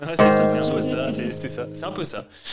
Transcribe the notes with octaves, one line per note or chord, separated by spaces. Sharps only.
G#2 D#3 C5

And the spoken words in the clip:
C'est ça, c'est un peu ça, c'est ça, un peu ça.